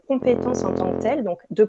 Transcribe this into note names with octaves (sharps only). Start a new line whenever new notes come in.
F1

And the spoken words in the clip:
compétences en tant que telles. Donc, deux